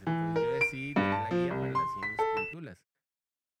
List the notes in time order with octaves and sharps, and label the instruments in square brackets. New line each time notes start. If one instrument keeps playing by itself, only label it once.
[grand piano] E3
A#4
D7
G2
A5
F3
C2
C6
B6
A4
E7